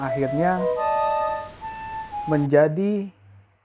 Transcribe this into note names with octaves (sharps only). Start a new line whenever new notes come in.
E5
E5
B4 D#5 C6
D5 D#5 A5 D#6
A5
G#5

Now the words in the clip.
akhirnya menjadi